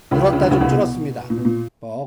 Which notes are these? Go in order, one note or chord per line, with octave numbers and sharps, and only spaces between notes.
C#2 C#3
C#3
D2 D3
C#2 C#3
C2 C3
B2
A#2
B2
A#2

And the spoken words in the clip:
늘었다 좀 줄었습니다. 뭐